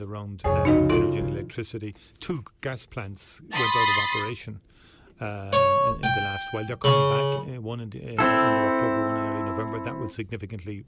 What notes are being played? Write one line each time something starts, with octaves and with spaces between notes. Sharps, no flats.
C2 F2 G#4 C#5
C#3 D#4 F#4 D#5
F4 A4 C6
A#1 E3
B5 C6 D#6 A6 B6
C#5
G5
C#3
C4 E4 A4